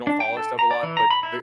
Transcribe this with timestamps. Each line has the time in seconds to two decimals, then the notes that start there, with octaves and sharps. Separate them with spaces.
0.07 D4
0.20 G5
0.37 A4
0.59 A#5
0.71 D5
0.83 E3
0.97 A#5
1.11 B5
1.23 E4